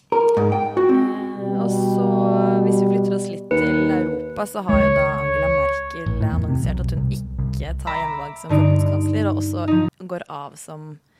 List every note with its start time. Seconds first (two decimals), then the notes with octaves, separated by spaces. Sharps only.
0.12 A#4
0.37 G#2
0.52 G5
0.77 F#4
0.89 C4
1.37 B2 G3
3.51 D#2 B4
4.69 C#2 G#3 C#5
5.16 C#5
6.06 A1
6.21 A2
6.33 E2
6.49 C3
6.63 B1
6.97 C2
7.39 C2
7.87 E5 A#5 B5 D6
8.49 G2 D3 D#4 D7
9.68 F3 D#4